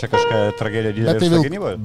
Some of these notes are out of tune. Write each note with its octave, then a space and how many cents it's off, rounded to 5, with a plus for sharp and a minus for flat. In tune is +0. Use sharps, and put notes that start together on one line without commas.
A#4 +20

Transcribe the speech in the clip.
čia kažkokia tragedija didelė. Bet, tai vilk... gynyboje.